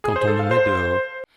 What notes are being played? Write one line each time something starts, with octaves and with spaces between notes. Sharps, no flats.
G#4
C5
A4
F5
C5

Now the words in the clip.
quand on nous met dehors.